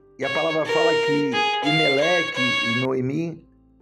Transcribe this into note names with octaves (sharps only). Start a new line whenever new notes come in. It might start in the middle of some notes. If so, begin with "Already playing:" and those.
C#5
A#4
G#4
F5
C#5
C#5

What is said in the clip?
e a palavra fala que Imeleque e Noemi